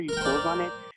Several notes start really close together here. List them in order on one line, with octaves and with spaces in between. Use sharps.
A#4 A#5 G5 C5 D5